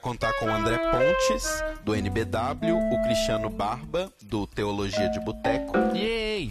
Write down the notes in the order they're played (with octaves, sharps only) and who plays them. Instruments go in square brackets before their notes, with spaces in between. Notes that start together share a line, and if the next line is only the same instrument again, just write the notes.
[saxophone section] C#5
E4
E4
C5
D#4
[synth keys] F#2 B3
[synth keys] A3 [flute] E5
[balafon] A3 D#5
C#4 D5 G5
G#3 A3 E4 F#4 B4 C5